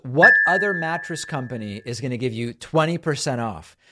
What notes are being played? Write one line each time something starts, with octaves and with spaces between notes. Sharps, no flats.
G#6 A6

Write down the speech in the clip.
What other mattress company is going to give you 20% off?